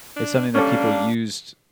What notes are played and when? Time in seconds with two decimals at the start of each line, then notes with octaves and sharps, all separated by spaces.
0.16 D4
0.54 G3 A#3 C#4 D4 A4